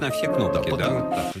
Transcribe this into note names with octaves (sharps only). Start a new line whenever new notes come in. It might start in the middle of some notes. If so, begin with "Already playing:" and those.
Already playing: A3
D#5
C#3 F3 A3 C#5
C5
C#5
C#3 F3 C4 D#4 D#5
F5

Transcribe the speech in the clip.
на все кнопки, да, да, да,